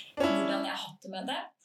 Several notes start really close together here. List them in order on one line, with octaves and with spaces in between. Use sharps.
D4 C#4 E4